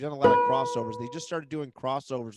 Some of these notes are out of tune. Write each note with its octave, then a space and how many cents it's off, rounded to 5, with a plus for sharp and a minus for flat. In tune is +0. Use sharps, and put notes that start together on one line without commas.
B4 -30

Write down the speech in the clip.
done a lot of crossovers. They just started doing crossovers